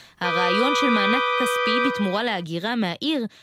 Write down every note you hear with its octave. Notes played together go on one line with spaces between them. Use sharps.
B4 D6 D#6 G6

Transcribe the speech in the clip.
הרעיון של מענק כספי בתמורה להגירה מהעיר